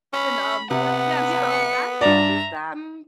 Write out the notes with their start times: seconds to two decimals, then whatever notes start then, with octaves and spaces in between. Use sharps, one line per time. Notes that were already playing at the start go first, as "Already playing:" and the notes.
0.13 C#4 B5
0.71 C3 B3 F#5
1.48 C#7
2.01 G2 D5 E5 A#5